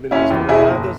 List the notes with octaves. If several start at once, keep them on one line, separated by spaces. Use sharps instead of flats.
F#1 C#4 E4
E2
B2 E4 G#4
F#1